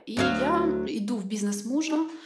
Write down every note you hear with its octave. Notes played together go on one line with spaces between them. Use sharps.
D2 F#3 F5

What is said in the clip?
И я иду в бизнес мужа,